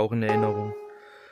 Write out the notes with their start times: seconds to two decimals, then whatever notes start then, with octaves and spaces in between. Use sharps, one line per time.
0.29 G#4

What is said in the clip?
auch in Erinnerung.